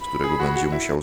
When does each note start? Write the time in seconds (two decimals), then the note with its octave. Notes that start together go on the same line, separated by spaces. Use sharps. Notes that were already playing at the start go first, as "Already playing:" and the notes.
Already playing: B5
0.24 G#4
0.40 F#4
0.56 F#4
0.72 E4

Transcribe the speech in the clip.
którego będzie musiał